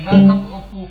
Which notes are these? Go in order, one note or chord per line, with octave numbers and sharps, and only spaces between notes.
C#3 G3